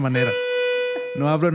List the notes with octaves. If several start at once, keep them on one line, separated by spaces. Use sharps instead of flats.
B4